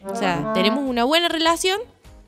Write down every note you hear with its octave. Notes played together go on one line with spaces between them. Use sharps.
G3
A#3
C#4
D3
A3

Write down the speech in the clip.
O sea, tenemos una buena relación